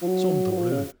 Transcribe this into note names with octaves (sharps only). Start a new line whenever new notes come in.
F3
F#3
F#3
F3
C#3